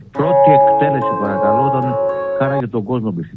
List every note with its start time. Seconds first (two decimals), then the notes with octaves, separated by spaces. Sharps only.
0.15 C#3
0.61 A2
1.01 C5
1.25 C#4
1.82 F#3
2.09 C#5
2.44 G#5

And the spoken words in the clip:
Πρώτη εκτέλεση παρακαλώ όταν χάραγε τον κόσμο